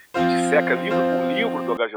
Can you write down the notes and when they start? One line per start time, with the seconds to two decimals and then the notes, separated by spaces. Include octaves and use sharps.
0.14 F3 C4 F4 C5
0.90 F3 C4 F4 C5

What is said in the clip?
que disseca livro por livro do H.G.